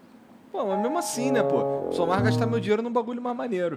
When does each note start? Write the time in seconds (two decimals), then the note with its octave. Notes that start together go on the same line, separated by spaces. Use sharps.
0.70 D#5 G#5 A5
1.16 C#3
1.77 F1
2.17 A#2 D#3 B3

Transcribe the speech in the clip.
Pô, mas mesmo assim, né, pô? Só mais gastar meu dinheiro num bagulho mais maneiro.